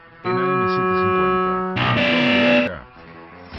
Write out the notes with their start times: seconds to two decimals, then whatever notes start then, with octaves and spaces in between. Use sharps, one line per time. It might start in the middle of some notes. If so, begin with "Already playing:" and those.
0.25 F#3
1.77 B1
1.97 B3 D5